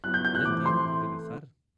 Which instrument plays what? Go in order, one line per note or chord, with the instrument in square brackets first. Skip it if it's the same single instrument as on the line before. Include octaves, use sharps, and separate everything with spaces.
[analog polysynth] F#3 B3 E4 [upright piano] F#6
[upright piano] G6
G6
F#6
[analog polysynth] A2 E3 A3 C4 E4 [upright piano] D6
[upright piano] C6